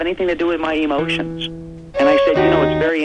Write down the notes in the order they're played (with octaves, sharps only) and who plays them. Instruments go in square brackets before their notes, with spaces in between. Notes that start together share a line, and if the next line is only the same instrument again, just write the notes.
[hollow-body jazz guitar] E3
[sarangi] C#5
[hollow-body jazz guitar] D#2 F#4 G4 [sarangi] D#4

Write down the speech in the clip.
anything to do with my emotions? And I said, you know, it's very